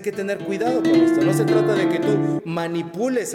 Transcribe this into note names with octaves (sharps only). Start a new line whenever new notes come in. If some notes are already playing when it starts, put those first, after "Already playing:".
A3
E3
A3 E4
E4
E3 F4
D3 G4
A3 F4
F3 E4
D3 D4